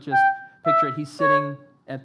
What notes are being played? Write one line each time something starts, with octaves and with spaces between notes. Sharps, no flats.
G5
E5
C#5